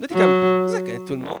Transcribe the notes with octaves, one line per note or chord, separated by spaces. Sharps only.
F#3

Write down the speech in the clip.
Là, t'es comme. Pourquoi ça connaît tout le monde?